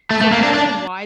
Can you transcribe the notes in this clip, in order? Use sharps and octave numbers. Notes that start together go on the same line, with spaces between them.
A3
A3
A#3
D4
D4